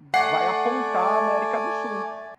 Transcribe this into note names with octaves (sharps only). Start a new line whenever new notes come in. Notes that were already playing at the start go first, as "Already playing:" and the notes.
A3 D5 F#5 G#5 C7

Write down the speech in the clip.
vai apontar a América do Sul,